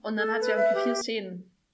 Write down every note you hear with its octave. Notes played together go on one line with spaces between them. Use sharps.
A4
B4
E5
G4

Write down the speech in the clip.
Und dann hat sie irgendwie vier Szenen.